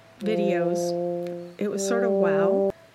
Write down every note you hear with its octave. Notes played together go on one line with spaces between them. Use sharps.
F3
G3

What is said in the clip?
videos. It was sort of wow